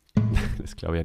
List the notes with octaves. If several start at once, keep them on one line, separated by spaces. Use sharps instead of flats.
A2 G#3